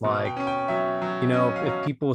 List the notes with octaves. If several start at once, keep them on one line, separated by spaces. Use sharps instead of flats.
B2
G5
C#4
G5
F#3 E5
F#3
C#4 D#5
F5
F#3